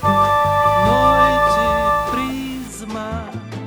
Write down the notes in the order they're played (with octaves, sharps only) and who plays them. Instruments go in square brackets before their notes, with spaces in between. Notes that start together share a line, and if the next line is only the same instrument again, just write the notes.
[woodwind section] D5 A5 D6